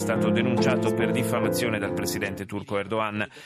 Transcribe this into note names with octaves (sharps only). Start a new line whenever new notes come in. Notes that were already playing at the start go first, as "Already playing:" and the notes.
Already playing: G#2 F3 A#4
G#2 F3
A2 F3 A4
A4
A4
A2 F3 A#4
C5
F2 D3 F3 B4
F2 D3 F3